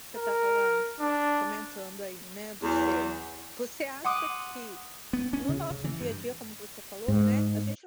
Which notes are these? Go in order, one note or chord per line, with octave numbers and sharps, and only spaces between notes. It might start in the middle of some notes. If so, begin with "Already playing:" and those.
A#4
D4
E2 F#3
F#5 C6 D6 D#6 D#7
B3
C#4
C#3
C#3
E3
G2
G#2